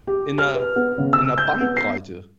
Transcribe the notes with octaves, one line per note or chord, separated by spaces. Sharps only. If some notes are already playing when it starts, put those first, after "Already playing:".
G4
F6
B4
B3
C#3
E6
G6
B3
C7